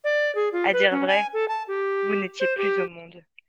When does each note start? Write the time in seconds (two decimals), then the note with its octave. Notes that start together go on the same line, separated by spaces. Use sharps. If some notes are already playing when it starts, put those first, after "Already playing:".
0.04 D5
0.35 G#4
0.53 F4
0.73 B4
0.91 C#4
1.08 G#5
1.33 A4
1.48 A5
1.68 G4
2.40 C5
2.58 G4